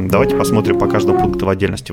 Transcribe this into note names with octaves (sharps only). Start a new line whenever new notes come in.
F#3 G#4
C#4
F#3
F4
C#4 G4
F4
F#4
F#3